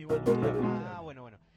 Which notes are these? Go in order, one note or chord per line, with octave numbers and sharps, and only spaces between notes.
B1 A#4
B2 G#3 A#4
B1 A4
G#4
B2 G#3